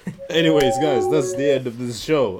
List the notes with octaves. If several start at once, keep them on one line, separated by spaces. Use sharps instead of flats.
C#5
G5
F#4
C#5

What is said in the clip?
Anyways, guys, that's the end of this show.